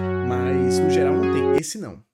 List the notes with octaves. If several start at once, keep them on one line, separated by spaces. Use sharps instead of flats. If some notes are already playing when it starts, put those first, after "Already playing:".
Already playing: F#2 F#3 C#4 F#4
F#2
F#3 C#4
F#2 G#4